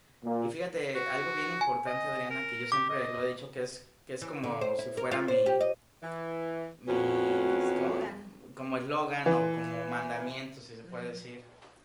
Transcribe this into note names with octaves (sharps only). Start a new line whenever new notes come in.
A#2
F#4
G#5
D#5
A#4
G4 D6
D#5
E3
D3
C5
E4
A#4
F4
C5
G4
D#5
E3
F2 B3 C#4 F#4
E3